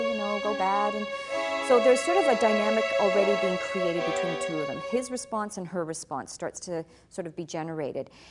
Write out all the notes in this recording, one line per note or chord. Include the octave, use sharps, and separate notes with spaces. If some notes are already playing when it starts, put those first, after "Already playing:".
Already playing: C#5
C#4 G4
C#4 E4 G#4 C#5 E5
A#3 E4 G#4
A#3 D#4 G#4
B3 G4 C#5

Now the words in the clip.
you know, go bad. And so there's sort of a dynamic already being created between the two of them. His response and her response starts to sort of be generated.